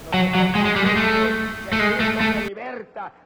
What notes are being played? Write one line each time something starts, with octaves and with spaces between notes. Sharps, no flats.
F#3
F#3
G#3
G#3
G3
G#3
A3
A3
G#3
A3
A3